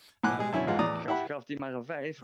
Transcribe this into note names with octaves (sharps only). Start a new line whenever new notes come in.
A2 F3 F#5 G#5 D6 F#6
G3 G#3 G#4
F#2 D3 E4 C#5 G#5
G#1 E2 G#3 F4 F#5
E2 A2 D5 A#5 D#6
E4 G4 F#5 B5